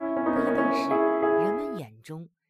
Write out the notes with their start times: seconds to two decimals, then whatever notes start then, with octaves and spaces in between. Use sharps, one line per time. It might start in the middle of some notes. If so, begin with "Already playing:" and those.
Already playing: C#4 E4
0.16 C#4
0.26 B3 D#4
0.36 A#3 C#4
0.47 A#3 C#4
0.58 C#4 E4
0.90 E4 G#4
1.22 E4 G#4